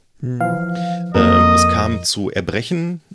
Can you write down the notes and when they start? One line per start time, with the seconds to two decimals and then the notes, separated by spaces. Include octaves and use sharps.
0.41 E3 F3 F5
1.15 F2 F3 A#3 A4 A#4 D#5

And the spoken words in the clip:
Mhm. Ähm, es kam zu Erbrechen.